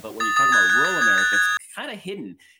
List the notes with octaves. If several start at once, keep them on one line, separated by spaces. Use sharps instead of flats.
D#6 A6
D#6 A6
F#6 G#6
F#6 G#6
D#6 A6
D#6 G#6
F#6 A6
F#6 G#6